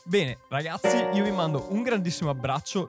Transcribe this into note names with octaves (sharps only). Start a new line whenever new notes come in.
F#3 D4 A#4 F5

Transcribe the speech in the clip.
Bene, ragazzi, io vi mando un grandissimo abbraccio.